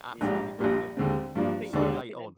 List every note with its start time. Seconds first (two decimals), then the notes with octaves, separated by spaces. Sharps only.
0.21 A#1 G#2 G3 D4 G4
0.59 A#1 A#2 G3
0.97 D#2 D3 G#3 C4
1.35 G2 F3 A#3 D4
1.73 D#2 D3 G#3 D4